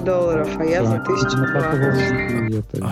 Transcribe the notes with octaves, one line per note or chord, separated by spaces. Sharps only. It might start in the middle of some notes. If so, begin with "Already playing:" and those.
Already playing: C2 C3 G3 D4
C2 C3 G3 D4
F6
C2 C3 G3 D4 C6 D#6
F6
D#6 G6
F6 A6
G6 A#6
F2 C3 G3 A#3 D4 F6 A6
A6 C7
C7
A#6 D7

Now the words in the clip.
долларов, а я да, за 1002. А,